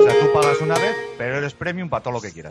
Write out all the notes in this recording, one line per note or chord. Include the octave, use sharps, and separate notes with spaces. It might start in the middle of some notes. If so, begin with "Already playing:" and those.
Already playing: G#4
A#3
D#3
A#3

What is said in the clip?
O sea, tú pagas una vez, pero eres premium para todo lo que quieras.